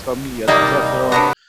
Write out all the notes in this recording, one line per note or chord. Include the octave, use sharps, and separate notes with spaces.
C3 G3 A#3 D#4
D3 F#3 B3 A#5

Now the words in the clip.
skal mye til for å